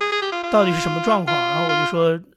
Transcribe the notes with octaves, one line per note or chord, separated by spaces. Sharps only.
G#4
G#4
G4
F4
F4
F4
F4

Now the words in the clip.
到底是什么状况？然后我就说。